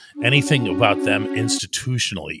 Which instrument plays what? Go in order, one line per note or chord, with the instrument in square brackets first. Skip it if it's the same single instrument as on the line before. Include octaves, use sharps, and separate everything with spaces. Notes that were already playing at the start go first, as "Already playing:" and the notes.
[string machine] C#4 F#4 [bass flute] D4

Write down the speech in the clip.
anything about them institutionally.